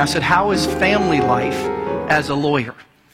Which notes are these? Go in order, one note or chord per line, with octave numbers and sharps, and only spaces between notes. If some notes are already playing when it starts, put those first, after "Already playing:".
Already playing: D#2 D3 F#3
D#2 D#3 G#3 C4
G4
F#4 G#4
G4
G2 D#3 G#3 C4 F#4 G#4
G4 A4
G#4 A#4
E2 C#3 E3 G#3 B4 C#5